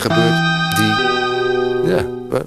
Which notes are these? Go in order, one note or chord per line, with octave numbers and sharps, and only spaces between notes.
E3 G5 D#6
B2 G4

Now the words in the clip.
gebeurd die, ja, wat